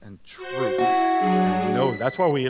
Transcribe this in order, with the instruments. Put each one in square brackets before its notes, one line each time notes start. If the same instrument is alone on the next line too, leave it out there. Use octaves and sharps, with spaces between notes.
[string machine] F#4 C5
[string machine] E4 [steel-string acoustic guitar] F#4
[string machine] F#3 D4 G#4
B6